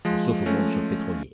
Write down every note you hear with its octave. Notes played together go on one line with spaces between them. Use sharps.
F3 G#3
A3 C#4